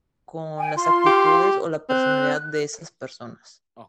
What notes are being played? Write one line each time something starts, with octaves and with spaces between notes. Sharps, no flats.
G5 G#5
F4 C6
G4
C4 F#6